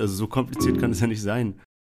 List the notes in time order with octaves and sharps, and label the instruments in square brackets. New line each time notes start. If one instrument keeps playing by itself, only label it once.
[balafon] D#4
[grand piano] F2 C3 G3 [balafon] F4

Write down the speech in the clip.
Also, so kompliziert kann es ja nicht sein.